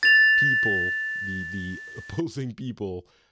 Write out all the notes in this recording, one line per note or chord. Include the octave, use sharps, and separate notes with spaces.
A6 F7